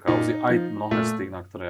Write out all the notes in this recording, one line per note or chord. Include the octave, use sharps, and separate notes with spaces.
A#2 D#4
F3
A#2 A3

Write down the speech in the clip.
kauzy, aj mnohé z tých, na ktoré